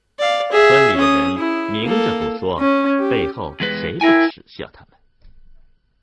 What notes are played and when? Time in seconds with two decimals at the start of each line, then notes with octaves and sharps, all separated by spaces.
0.20 D5 F5
0.52 G#4 E5
0.96 C#4 D#6
1.38 E4
1.84 A#3 A4
2.59 C#4
3.00 G4
3.60 E2 G#3 B4
4.01 E4 A#4 G5 G#5